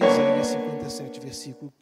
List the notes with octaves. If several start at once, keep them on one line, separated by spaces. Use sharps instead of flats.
A#3 B3 D4 A#4 C#5